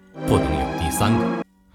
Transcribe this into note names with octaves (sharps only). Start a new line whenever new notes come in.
D#3 G3 C4 E4 G5
G#5
F3 A#3 C#4 E4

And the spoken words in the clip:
不能有第三个。